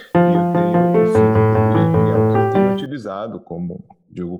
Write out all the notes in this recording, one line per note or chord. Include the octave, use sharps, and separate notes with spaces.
F3
F3
F3
F3
A3
A2
A2
A2
E3
A2
A2
G4
G3